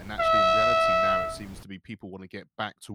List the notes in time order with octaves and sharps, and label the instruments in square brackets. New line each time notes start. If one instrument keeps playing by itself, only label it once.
[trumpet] E5